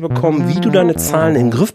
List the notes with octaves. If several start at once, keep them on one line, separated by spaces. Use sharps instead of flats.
B2
D#3
F3
F3
D3
A#3
E2
D3
A2
A#2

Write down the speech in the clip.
bekommen, wie du deine Zahlen in den Griff